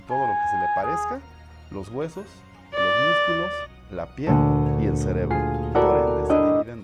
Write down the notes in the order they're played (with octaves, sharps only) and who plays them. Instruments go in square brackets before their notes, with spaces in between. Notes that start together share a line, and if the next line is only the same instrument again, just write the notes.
[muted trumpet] G#5
G#4
[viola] D5
[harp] D2 A#2 A3
F4 G#4 C7
E4 F#4 G4 A4 A#4 D5
D4 E4 G4 D5 D#5